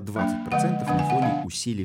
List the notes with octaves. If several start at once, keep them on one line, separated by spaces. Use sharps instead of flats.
F#3 A#3 D4
D3 F3 G#3 F#5
D3 F3 B3 D4 F#5
G#5
F#5
F3 B3 D4 F5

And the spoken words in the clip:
20% на фоне усилий